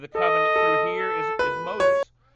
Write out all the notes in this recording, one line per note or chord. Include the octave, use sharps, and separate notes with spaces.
A4 D#5
A4
A4
B4
C#5